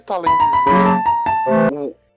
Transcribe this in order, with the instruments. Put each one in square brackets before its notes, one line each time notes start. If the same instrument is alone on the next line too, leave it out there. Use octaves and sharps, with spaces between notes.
[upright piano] B5
A#5
B5
[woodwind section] C#3 F#3 A#3 [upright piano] B5
[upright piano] A5
A#5
A5
[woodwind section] C3 E3 A3